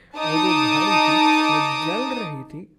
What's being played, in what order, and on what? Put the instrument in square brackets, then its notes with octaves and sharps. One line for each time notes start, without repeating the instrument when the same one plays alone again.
[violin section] D#4 A5 D6 D#6